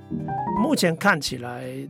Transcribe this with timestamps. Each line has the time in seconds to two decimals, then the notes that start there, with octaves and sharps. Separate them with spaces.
0.11 D#3 G3 A#3
0.28 C3 G5
0.38 G#5
0.46 F3 G#3 A#5
0.56 B5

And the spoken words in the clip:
目前看起来，